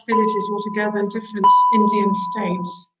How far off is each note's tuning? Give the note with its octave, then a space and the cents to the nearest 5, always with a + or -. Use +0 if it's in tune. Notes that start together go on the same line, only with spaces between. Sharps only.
B5 +25
B5 +10